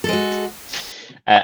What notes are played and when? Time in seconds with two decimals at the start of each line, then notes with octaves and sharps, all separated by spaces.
0.04 A4
0.09 G#3
0.13 F#4